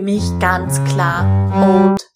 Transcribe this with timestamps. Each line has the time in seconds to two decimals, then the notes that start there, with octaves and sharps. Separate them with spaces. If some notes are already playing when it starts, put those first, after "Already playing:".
0.14 F2
0.64 C#3
1.14 G2
1.52 G3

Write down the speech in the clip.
mich ganz klar Old